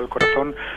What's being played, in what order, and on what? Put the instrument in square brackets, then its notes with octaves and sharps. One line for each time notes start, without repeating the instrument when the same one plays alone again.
[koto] A4